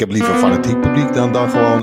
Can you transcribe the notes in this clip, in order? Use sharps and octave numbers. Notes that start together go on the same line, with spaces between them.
A#3
B3
E2 B2 C4
B3
D4
C4
B3
C4
D4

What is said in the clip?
heb liever fanatiek publiek dan, dan gewoon